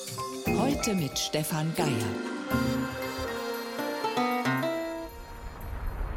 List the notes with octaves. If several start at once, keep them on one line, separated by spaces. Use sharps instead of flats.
C6
A#1 E3 G#4 C7 D#7
E6 C#7 D#7
A3 B3 F4 F#4
D#2 C3 C6 F6
D4
A4
B3
C3
E4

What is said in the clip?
Heute mit Stefan Geier.